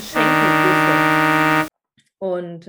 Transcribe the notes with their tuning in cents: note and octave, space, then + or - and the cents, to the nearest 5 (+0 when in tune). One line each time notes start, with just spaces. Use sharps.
D#3 +0 D4 +0